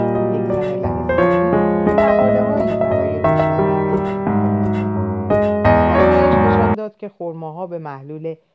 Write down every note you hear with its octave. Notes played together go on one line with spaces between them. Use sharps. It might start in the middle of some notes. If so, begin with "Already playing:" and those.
Already playing: A#2 G3 D#5
F#3 D#5
F#3 D5
E2
C5
F3 C#5
G#3
G#3 D#5
E5
D#5
A2 E5
D#5
E5
D#5
F#3 E5
D#5
E5
F#2 D#5
D#3 E5
E5
G3
G3
G#2
F#3
F#2
G#3 D#5
E2 D#5
C#5
F#3 D5
C#5
G#2
A#4